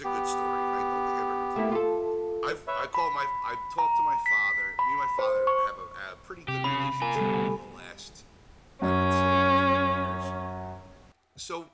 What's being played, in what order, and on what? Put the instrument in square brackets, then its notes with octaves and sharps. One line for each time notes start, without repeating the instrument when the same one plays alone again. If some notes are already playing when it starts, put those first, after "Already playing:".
[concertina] B3 G4
[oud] A3 A#3 E4
F4 A4
[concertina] B4 C#5 E5
[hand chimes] B5
A#5
B6
B5
C5
C#6
[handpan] C3 [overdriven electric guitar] G4
[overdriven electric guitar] C#3 [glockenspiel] B5
[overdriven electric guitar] F4 A#4 [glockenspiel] G#5
[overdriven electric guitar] D2 B2 [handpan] G3 A4
[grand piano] F#2 [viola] C#4